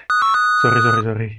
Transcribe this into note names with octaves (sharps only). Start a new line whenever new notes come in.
D#6 F#6
C#6 E6
D#6 F#6